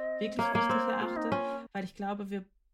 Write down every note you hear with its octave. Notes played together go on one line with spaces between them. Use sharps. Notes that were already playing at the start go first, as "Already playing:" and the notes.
Already playing: C4 D#5
A#3 C#5
A#3
C4
C5
F4
D#4
C#4 F4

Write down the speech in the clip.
wirklich wichtig erachte, weil ich glaube, wir